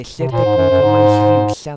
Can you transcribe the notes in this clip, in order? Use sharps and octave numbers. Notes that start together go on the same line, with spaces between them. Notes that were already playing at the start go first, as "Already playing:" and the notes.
C3
A#2 C5
G#2
F#2
F#2
G#2